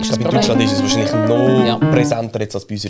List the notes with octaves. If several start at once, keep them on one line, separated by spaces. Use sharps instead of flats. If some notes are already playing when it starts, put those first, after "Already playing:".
Already playing: A3
G#3
A#3
C4
C#4
C4
C#4
D4
D#4
D4
C#4
A3
A3
D#3
D3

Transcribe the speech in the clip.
Ist ich glaube, in Deutschland ist es wahrscheinlich noch präsenter jetzt als bei uns in